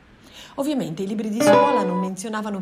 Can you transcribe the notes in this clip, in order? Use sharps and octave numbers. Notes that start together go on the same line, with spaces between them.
D4
G#3
B4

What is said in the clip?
Ovviamente i libri di scuola non menzionavano